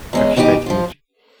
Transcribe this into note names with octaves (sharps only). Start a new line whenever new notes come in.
E2 G#3 C#4
B2 E3 D#4 F4 G4
F3 F4